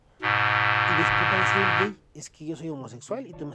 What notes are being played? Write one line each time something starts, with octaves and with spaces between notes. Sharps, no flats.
G#2 B2